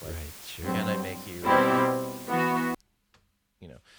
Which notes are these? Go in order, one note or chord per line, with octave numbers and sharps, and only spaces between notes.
G2 F#3 C4
B2 G3 C4 E4 G4
E3 B3 F#4